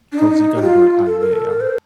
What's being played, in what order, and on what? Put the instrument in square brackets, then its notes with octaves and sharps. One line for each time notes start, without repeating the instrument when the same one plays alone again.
[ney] D4
D#4
G4
F4
A4
A#4
A4
A#4
C5